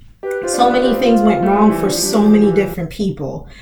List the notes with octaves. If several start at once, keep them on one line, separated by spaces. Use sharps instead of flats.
G4 B4
F4 C5
D4
B3 B4
C4 G4
F4
A3
G3
E3
F3 D4
G3 D4
F3 G4
E3
B4